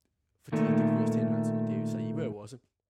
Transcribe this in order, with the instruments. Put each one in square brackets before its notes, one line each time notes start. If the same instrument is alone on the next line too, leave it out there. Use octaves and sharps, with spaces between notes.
[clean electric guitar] A#2 D#3 A3